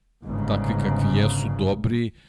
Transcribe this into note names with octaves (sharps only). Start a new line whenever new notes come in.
G1 G#2 C#3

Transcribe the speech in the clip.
takvi kakvi jesu dobri